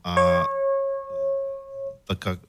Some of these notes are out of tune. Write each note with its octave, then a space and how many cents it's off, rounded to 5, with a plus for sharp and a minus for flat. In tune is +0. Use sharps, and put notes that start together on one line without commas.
C#5 -25